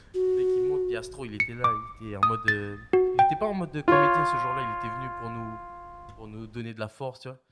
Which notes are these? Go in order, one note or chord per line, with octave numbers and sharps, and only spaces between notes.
F#4
C#7
D6
D#6
A6
F#4
G5
F4 C#5